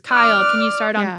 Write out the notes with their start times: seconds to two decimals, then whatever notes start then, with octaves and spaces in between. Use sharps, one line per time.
0.12 D5 D6 F6 F#6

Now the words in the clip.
Kyle, can you start on Yeah.